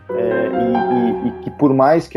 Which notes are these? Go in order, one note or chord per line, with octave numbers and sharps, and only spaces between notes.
F#3 B4
C4 C5
F#3 F5
F#3 G5
G#5
F#3